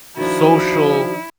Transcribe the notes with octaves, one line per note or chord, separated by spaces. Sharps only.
D#3 F3 D4 E4 F#4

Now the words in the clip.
social